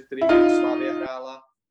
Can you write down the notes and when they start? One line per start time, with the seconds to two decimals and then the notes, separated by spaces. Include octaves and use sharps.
0.21 E4
0.29 D#4 F4